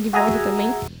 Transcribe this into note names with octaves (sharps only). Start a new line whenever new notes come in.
F#4 G#4 E5 G#5 A#5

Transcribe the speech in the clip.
de volta também.